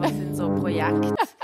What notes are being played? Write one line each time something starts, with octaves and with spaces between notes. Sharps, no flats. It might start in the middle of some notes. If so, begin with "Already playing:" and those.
Already playing: C#2 D3
G#3
G2
G#2 C#3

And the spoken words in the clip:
Was sind so Projekte